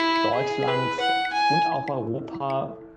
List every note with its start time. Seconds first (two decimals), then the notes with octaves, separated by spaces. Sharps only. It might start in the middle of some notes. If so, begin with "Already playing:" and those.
Already playing: E4
0.35 G#4
0.67 B4
1.00 F#5
1.33 G#5